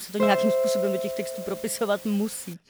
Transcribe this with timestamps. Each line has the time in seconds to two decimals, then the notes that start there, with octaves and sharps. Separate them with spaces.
0.20 C5 E5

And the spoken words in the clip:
se to nějakým způsobem do těch textů propisovat musí.